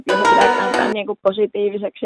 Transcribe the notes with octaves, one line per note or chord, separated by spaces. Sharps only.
G3 B4
A#4
B3
B2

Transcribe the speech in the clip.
kyllä se pitää kääntää niin kuin positiiviseksi.